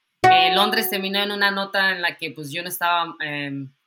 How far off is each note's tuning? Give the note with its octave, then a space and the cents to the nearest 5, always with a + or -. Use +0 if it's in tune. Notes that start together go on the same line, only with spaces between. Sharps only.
F#4 +15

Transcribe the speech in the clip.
Eh, Londres terminó en una nota en la que pues yo no estaba, em,